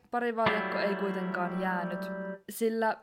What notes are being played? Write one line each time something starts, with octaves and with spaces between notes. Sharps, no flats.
F#3 G3 A3 E4 F4 G4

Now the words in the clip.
parivaljakko ei kuitenkaan jäänyt, sillä